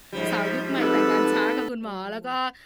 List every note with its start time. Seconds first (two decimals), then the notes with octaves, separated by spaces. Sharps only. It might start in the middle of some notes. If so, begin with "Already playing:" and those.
0.13 G#2 F3 G3
0.78 C4 D#4 A4 B4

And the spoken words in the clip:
สาวยุคใหม่แต่งงานช้ากับคุณหมออืมแล้วก็